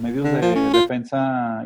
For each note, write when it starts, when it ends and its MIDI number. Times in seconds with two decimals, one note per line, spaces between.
0.24 0.39 50
0.42 0.54 53
0.55 0.73 61
0.73 0.83 65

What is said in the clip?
medios de defensa